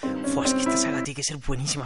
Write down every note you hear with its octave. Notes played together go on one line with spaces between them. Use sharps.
G2 D#3 C4
C#4
C4
E4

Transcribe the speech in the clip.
Fua, es que esta saga tiene que ser buenísima.